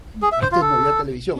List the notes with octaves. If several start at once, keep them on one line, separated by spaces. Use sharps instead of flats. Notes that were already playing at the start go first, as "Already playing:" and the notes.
G#4
E5
C5
F4
A4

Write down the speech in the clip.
Antes no había televisión.